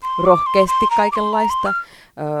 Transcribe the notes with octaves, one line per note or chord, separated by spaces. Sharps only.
C6
D6
C6
C6
A#5
D6
C6
A#5
C6
F6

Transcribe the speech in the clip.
rohkeasti kaikenlaista. Äh,